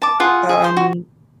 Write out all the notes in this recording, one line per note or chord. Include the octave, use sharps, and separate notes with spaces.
A5 D6
F4 G#4 F#5
G#4
C5
F#4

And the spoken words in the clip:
um,